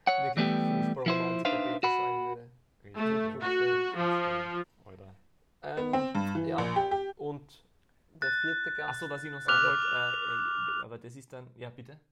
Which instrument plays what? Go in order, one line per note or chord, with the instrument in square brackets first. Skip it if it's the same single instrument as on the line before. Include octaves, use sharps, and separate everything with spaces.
[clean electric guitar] C#5 F#5
E3 G3 A3 B3 G4
F3 E4 C5
D4 D#4 B4 C5 E5 F5
F#4 F#5 B5
[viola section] A3
F#4
F3
[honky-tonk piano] B3
C4
G2
E3
A#1
G4
G4
[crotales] F#6 [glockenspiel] A6
[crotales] D6 F6 F7 [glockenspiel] F#6